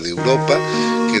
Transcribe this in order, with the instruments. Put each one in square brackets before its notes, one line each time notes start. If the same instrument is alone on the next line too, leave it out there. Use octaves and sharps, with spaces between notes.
[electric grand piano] D#3 D#4
[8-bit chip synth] F#4
[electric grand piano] A#3